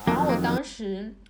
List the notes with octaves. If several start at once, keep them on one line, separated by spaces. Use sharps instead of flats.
F2 D#3 F#3 A#3
A#3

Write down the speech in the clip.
然后我当时